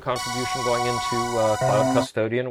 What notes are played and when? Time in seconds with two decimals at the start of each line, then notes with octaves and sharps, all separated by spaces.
0.16 F#5 B5 C#6
1.61 C3